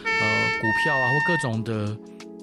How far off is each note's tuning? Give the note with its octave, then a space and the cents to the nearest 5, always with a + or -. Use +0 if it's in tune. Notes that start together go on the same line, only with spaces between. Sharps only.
A4 +30
A#5 -30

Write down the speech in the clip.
呃股票啊，或各种的